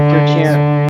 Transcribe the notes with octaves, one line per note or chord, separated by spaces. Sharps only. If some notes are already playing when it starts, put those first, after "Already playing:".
Already playing: D3
D3